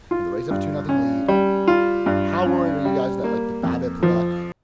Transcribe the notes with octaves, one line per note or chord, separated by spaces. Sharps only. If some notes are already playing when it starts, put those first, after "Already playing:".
F4
G2
C#4
G3
F4
G2
C#4
G3
A#3
F2
F3